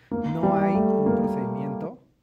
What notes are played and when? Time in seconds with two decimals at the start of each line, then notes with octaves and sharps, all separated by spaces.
0.11 A#3
0.43 G3
0.75 A3
1.06 A#3